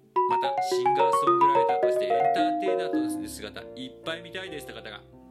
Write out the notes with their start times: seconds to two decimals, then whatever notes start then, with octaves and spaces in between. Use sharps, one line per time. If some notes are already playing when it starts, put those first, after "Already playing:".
0.16 F#4 B5
0.31 A#5
0.44 C#5 G#5
0.58 F#5
0.72 F#4
0.86 G#5
0.99 A#4 C#5 A#5
1.13 C#6
1.27 F4 D#6
1.41 B5
1.55 A#4 C#5 A#5
1.69 F#5
1.83 F#4 D#5
1.96 D#5
2.10 A#4 C#5 F5
2.20 F#5
2.25 F5
2.38 D#4 F5
2.66 F#4 A#4 C#5
2.93 D#4